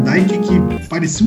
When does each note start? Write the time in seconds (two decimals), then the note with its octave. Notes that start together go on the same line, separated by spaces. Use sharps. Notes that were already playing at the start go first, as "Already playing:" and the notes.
Already playing: A#2 G#3 G#4
0.10 D4
0.29 G#4
0.48 A#2